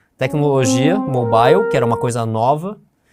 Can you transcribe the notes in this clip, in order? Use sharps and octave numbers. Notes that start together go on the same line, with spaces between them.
C#4
C4
A#4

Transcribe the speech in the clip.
Tecnologia, mobile, que era uma coisa nova,